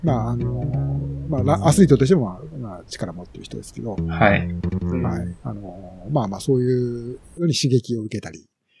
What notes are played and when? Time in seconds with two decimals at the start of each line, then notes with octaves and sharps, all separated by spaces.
0.07 A#1 A#2
0.40 B1 B2
0.62 D3
0.73 C#2 C#3
1.38 G1 G2
1.64 C3
1.71 B1 B2
3.98 E2
4.30 F2
4.63 F2
4.72 F#2
4.81 F2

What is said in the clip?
まあ、あの、まあ、アスリートとしても、まあ、力持ってる人ですけど。はい。はい。あの、まあまあ、そういうのに刺激を受けたり